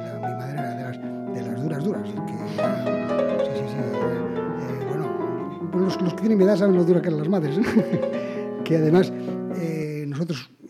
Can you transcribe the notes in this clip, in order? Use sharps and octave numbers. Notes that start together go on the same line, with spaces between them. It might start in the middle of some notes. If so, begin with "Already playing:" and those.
Already playing: E3 F3 E5
G#3
F#5
F3
B2 F5
B2
B2
G3
B2
G3
G#2
E3
G#2
D#5
B2 E5
E2 D#5
E2 D5
C#5
G#3 C5
C#5
G#3
B2
B4
F2 A#4
F2
A4
E3
G#3 G#4
G4
F#4
G#3
F4
F3 E4
G2 F4
G2
E4
G#3 F4
E4
F#3 E4
F#3
E4
G#2
F4
G#3 F#4
G#2
G#3
F3 G4
A#2
C#5
G#3 C5
C#5
B2 D5
G#3
B2
B2
F#3
F#3
F#3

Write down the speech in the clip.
La- mi madre era de las, de las duras, duras, que era, sí, sí, sí, era, bueno, los, los que tienen mi edad saben lo dura que eran las madres, que además nosotros,